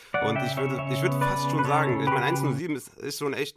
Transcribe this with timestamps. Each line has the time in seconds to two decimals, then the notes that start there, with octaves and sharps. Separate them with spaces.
0.14 D5 F#5
0.22 C#3
0.36 E5 G5
0.50 C#3
0.57 C#5 E5
0.78 C#3 C#5 E5
1.07 B3
1.21 B4 D5
1.36 C#3
1.59 B4
1.64 C#3 A4 C#5
1.93 C#3
2.07 G4 B4
2.21 C#3